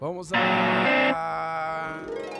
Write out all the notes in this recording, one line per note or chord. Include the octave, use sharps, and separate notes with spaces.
A#2 F#3
C4 D4